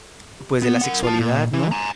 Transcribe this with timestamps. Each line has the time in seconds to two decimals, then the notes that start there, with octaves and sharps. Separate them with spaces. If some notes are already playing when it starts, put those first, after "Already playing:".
0.62 B3
0.81 A#4 F#5
1.03 F4 A5
1.20 A#2
1.53 E3 E4
1.72 G#5 A#5